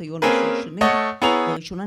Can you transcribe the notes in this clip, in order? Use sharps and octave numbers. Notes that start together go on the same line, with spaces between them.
A#3 C4 C#4 G#4 A#4 B4
A3 A4 C#5 D#5 F#5
B3 E4 G#4 C#5 A#5 F7